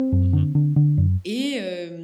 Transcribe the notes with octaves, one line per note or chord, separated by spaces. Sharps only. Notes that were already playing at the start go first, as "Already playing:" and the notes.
Already playing: C4
F#2
D3
D3
D3
F#2